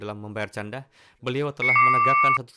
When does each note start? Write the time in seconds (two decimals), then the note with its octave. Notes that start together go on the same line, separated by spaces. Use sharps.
1.62 C#7
1.69 C7
1.76 D6